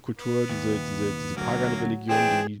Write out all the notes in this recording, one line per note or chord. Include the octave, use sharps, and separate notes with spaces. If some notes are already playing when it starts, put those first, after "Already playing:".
B3
D#2
D2 F#3 A#3
E3 C4 D4 G#4 G5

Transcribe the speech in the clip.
Kultur, diese, diese, diese Pagan-Religion, die,